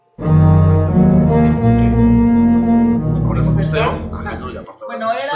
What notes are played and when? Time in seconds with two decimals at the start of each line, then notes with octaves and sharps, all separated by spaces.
0.21 F#1 F#2 D#3
0.90 F1 D#2 F#3
1.26 A#3
1.60 B1 A#2 A#3
1.95 A#3
2.30 F1 F2
2.64 A#3
2.99 B1 A#2 D#3
3.35 D#3
3.70 F1 D#2